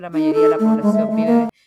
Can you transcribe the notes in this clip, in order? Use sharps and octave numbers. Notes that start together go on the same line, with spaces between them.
D#4
A4
A3
G#3
E5
A3
A#3